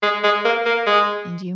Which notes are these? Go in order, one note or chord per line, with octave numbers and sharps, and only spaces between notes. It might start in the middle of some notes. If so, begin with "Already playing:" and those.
G#3
G#3
A#3
A#3
G#3